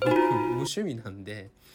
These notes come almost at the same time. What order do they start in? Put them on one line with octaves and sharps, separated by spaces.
C5 D#4 F#4 F4